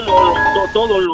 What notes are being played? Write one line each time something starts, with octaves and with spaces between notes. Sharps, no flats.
A#5
B5
A5
G#6
A5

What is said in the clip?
lo, lo- to- todo lo.